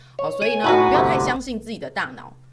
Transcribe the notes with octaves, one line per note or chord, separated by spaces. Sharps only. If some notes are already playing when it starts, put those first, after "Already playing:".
C#5
G#5
A2 D#4 F#4 B4 F#5
G1 D2 C3